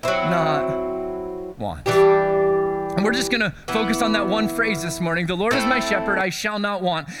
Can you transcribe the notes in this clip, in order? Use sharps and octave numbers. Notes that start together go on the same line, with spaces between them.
F#3 C4 E4
E3 G3 D4 G4
E3 B3 E4
A3 C4 E4 A4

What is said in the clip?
not want. And we're just going to focus on that one phrase this morning The Lord is my shepherd, I shall not want.